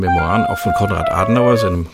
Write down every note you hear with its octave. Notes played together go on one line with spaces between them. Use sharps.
G5
F5
F5
E5
C#5
D5
C#5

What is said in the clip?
Memoiren auch von Konrad Adenauer, seinem